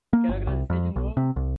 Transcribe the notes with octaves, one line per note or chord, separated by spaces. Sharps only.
A#3
G1
C2
F2
B1
C3
C2